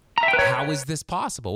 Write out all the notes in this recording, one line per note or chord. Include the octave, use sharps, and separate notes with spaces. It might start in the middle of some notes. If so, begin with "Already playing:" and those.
A#5
E5
G5
B4
C#5